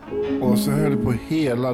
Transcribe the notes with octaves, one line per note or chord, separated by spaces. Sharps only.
G#4
C#4
G#3
C#4
G#4
A#2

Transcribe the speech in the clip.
Och så höll det på hela